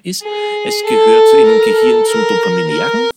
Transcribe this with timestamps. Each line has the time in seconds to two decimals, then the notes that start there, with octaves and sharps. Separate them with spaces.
0.23 G#4
0.85 A4
1.45 A#4
1.76 A4
2.07 A#4
2.69 A#4